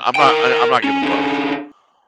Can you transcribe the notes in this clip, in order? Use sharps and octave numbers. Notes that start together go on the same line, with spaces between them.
A#4 G5
C#4
D3 C#4